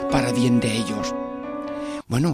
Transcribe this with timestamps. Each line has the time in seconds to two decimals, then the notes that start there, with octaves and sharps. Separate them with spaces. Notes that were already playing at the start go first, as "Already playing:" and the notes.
Already playing: C#4 F#4
0.09 B3
0.76 C#4
0.89 B3
0.99 C#4
1.43 D4
1.67 D4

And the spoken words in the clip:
para bien de ellos. Bueno,